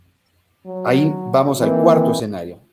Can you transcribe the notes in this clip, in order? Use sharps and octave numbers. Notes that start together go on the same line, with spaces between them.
F#3
D#3 E3 A#3 C4